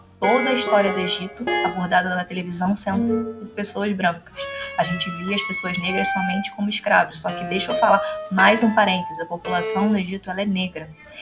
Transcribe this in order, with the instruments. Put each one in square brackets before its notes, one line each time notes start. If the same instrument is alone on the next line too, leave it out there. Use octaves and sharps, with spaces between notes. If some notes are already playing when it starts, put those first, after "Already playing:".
[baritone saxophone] G#3 [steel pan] B4
[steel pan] G4 D#5 C#6
C#5 F#5
[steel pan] F4 D5 [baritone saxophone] G#4
[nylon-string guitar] G2 A#3
[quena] A4
[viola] C#5
E5
C#6
G5
[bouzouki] F3
D#5
E4
A5
A3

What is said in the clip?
toda a história do Egito abordada na televisão sendo por pessoas brancas. A gente via as pessoas negras somente como escravos. Só que deixa eu falar mais um parênteses: a população no Egito ela é negra.